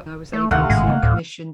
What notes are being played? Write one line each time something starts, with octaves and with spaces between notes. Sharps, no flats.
A3
D2 C3 D#3 A3 F5 F#5
G#1 A2 C#3 G#3
C#3 G3 A#3
D2 A2